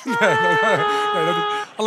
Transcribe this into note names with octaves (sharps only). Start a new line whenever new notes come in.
A#4
A4
G#4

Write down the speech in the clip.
nee, nee, nee, dat is al